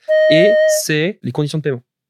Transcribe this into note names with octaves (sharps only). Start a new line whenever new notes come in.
D#5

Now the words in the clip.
Et c'est les conditions de paiement.